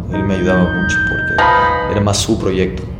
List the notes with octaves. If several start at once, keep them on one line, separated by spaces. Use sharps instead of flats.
D#4 G6
F3 G#3 D#4 B4 B5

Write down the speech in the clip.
Él me ayudaba mucho porque era más su proyecto.